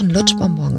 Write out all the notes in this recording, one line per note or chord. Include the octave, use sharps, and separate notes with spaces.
G#3